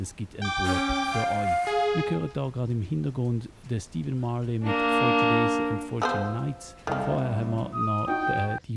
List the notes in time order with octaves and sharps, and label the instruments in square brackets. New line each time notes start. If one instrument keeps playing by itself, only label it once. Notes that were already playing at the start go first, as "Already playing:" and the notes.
[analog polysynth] G5 D6
[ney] C#4
F5
[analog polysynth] G#4
[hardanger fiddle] A#3 D4
[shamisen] F3 B3 C5 [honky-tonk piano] E6
[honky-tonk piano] C2 C3 [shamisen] D#3 A#3
[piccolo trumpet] D#6
[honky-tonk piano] D#4 F#4 [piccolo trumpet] G5